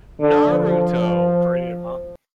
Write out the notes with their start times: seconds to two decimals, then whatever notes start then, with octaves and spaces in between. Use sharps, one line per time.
0.21 D3
0.49 F3